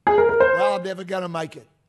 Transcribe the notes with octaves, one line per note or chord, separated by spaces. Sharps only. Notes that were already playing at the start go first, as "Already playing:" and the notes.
G#4
A#4
A#4
C5